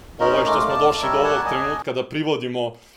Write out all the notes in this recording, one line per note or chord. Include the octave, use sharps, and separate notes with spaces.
G#3 C#4 D#4 A#4
A3 F4 D6
D5 A5
G3 A#4 C#5 E5
D5 F#5 G#5 A5
D#5 G#5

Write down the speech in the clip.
ovaj, što smo došli do ovog trenutka da privodimo